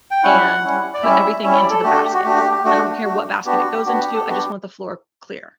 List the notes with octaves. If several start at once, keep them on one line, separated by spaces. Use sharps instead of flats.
G5
G3 C#4 E4 F#5
G3 C#4 E4
D5
G3 C#4 E4 E5
G3 C#4 E4 E5
C#5
D5
A4
A3 D4 F#4 G4
A4
G4
F#4
A3 D4 F#4 G4
G4
G4
A3 D4 F#4
A3 D4 F#4
B3 D4 F#4 G4
F#4
G4
B3 D4 F#4 G4
A4
B3 D4 F#4 G4